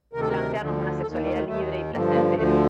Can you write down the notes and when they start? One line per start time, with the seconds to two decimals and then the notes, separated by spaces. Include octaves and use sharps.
0.13 D2 C3 D#3 A#4
0.21 A4
0.30 A#4
0.58 D2 D3 F3
1.02 D#2 D#3 A4
1.14 A#3
1.24 G3
1.36 A3
1.47 D#2 D#3 A3
1.92 G2 D3 F3 A#3
2.15 A#3
2.36 D2 D3 F3 A3